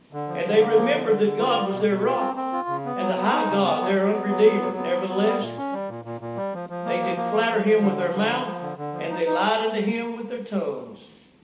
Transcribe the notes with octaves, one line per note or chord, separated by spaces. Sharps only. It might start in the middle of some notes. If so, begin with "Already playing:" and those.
D3
F3
D3
A#3
F3
D3
D3
D3
F4
G3
B2
B2
F4
C4
C4
F4
C#3
B3
F#3
B3
D#4
C#3
B3
F#3
F#3
B3
F#3
B3
F#3
B3
F#3
B3
G3
A#2
C#4
G3
A#2
A#2
A#2
G3
F3
F3
A#3
F3
A#3
F3
F3
F3
D3
F3
D3
F3
F3
D3
D3
F3
D#4
D#4